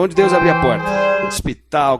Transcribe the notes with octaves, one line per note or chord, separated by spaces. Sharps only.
E3 C5 G5
G3 G#4 C5